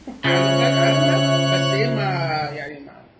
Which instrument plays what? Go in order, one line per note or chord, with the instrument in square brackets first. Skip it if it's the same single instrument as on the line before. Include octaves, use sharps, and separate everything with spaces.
[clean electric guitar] C#3 [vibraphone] F4 C5 [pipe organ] C#5 F#6 [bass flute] E5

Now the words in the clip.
معلومات عامة بس إيه ما يعني ما